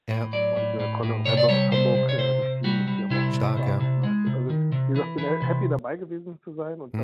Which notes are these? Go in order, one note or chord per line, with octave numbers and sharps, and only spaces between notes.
A2
F#3 D5
A2
A2
A2
C3 C#5
D5
G3 C#5
C3 C5
C3
C#5
C3 C5
C3
G3 F#4
G3
C3 E4
C3
C3
C3
G#3
C3
D#3
C3
E3
E3
C3